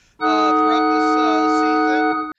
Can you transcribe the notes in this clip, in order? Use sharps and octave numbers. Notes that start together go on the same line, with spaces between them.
D#4 A4 F#5 D#6 F#6